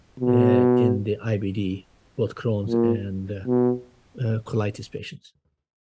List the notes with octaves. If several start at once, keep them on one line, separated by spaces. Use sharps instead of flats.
B2
A#2
B2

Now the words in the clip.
uh, in the IBD, both Crohn's and uh, uh, colitis patients.